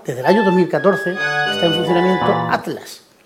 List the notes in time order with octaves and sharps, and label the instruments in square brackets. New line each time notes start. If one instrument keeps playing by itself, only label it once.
[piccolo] A5
G#6
[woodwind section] D3 [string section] F#5 D#6 F#6
[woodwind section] G2 G#3 [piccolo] F#7
[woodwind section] D2 F#5 G#5 [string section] F#4 A6 [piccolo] B5
[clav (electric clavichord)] A#2 E3